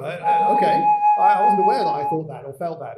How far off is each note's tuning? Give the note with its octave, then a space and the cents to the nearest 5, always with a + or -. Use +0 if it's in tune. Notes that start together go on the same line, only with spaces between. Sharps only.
G#5 +5